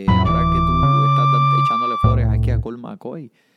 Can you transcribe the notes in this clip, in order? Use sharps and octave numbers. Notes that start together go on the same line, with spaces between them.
F2 A2 F#3 B5
D1 E3 D6
C#3
C2 A2